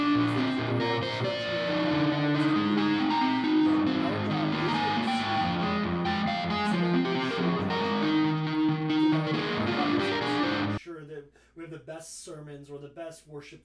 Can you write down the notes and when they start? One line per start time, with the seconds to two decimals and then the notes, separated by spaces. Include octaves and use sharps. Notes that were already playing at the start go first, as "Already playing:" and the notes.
Already playing: D4 G#4
0.15 A#2
0.37 C4
0.59 A#2
0.80 A#2 A#4
1.02 A#2 C5
1.24 A#2 D5
1.46 F2
1.68 D#4
1.91 D3
2.12 D3
2.34 D#4
2.56 G#3
2.77 D#4 G#5
3.00 C4
3.10 A#5
3.21 C4
3.44 D#4
3.65 G2
3.87 C4
4.09 G#2
4.30 D#3
4.52 A#3
4.68 A#5
4.74 G#2 G#5
4.97 A#3
5.07 G5
5.19 G#2
5.40 F2
5.61 G#3
5.83 F2
6.05 G#3 G5
6.27 F2 F5
6.50 G#3 G#4
6.72 F3
6.94 C4
7.05 G4
7.15 C4
7.31 A#4
7.38 F3 G#4
7.59 G2
7.70 A#4
7.81 G#3
8.02 D#4
8.24 D#3
8.47 D#4
8.68 D#3
8.90 D#4
9.12 D#3
9.27 A#4
9.33 A#3 G#4
9.56 G#2
9.67 F4
9.78 D4
9.99 D4 G4
10.12 A#4
10.21 D4 G#4
10.43 G#2 C5